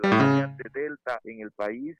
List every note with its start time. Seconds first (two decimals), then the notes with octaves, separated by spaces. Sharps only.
0.04 G3
0.12 A2
0.20 C#3